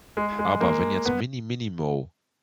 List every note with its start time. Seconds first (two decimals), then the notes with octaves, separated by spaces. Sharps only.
0.17 G#3
0.39 G#3
0.61 A#3
1.06 B3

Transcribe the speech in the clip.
Aber wenn jetzt Mini Minimo